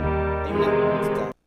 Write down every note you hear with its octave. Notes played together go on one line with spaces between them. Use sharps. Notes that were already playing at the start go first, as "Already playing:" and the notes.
Already playing: D#2 D#3 G3
E2 C3 D#3 G#3